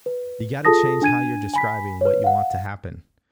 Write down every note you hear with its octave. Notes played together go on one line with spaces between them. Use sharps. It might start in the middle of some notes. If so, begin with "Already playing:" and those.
B4
F4 G#4 A4 A5 D#6 A#6
D4 G#5 G#6 D#7
G#5 B5 B6
B4 C#5
F5 F#5